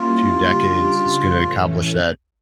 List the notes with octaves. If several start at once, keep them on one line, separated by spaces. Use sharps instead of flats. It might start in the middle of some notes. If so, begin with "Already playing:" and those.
Already playing: G3 A#3 C#4 E4 F4
C#3 G3 D4 G4
A2 E3 A3 C#4